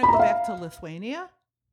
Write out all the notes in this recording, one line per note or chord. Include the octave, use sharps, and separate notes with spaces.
B5
A#5
E5
F5